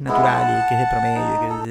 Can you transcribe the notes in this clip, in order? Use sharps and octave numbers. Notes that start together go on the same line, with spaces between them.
G#3 B3 E4
F#5 A5
D#4
A4